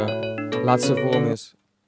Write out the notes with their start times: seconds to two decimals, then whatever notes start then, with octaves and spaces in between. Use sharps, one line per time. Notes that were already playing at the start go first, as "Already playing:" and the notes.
Already playing: A2 F#4
0.08 C#5
0.23 C#5
0.38 D4
0.52 B2 A4
0.68 F#4
0.82 C#3 C#5
0.97 A4
1.12 D3 A4